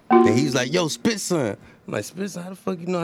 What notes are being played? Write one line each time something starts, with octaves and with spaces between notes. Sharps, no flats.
A#3 F4 F#4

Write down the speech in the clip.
And he's like, yo, Spit son. I'm like, Spit son, how the fuck you know?